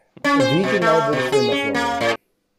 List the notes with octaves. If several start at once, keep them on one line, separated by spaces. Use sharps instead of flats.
C#4
C5
B2
A3
B2
G#4
C#4
A#3
A2